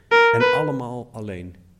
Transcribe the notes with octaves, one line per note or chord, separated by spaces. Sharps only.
A#4
B4